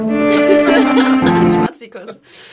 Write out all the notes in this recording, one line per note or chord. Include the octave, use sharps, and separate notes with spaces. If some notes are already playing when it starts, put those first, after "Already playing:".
Already playing: A3
D4
C4
F3 A3
D3